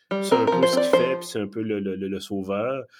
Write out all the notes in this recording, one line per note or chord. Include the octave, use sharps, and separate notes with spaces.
G3
C4 A#4
A#4
F3
C5
C4 D5
F3 C5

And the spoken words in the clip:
c'est un peu ce qu'il fait, puis c'est un peu le, le, le, sauveur.